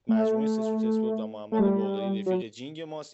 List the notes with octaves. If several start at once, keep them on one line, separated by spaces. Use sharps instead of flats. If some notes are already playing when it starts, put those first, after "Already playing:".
A3
A3
G3
F#3